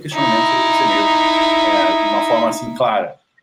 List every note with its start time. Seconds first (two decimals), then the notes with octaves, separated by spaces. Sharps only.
0.14 D#4 E4